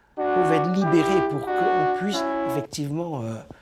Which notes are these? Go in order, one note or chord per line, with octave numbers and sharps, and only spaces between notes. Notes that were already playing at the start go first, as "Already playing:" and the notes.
D4 F#4
E4 G4
D4 F#4
C#4 E4